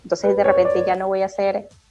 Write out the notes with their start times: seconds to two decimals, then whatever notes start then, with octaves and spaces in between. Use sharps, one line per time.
0.24 B4
0.44 C#5
0.65 D5